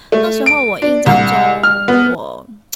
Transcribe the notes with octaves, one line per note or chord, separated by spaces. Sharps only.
A3
D7
D4
C2
F6
B3